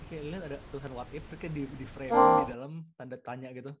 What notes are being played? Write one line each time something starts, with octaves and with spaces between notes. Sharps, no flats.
A#3 C4 D4